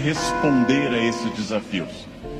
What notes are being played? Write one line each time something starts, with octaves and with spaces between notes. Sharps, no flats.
G#3 B3 F4 B4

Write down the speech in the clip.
responder a esses desafios.